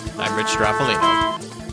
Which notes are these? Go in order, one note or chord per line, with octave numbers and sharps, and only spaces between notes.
A3
E4 C6